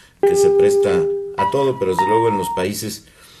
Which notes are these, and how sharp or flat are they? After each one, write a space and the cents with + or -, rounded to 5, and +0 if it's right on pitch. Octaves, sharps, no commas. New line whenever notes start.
G4 +30
B5 -25
A#5 -5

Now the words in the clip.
que se presta a todo, pero desde luego en los países